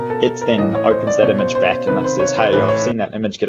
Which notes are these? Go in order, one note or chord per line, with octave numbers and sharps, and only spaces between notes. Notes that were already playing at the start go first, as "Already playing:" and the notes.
Already playing: B2 A#4
A4
A#4
A2 E3 D#5
C#5
C5
D5
B2 C#5
C5
C5
C5
C3 D#3 B4
C5
C#5
C5
A2 E3 B4
C#5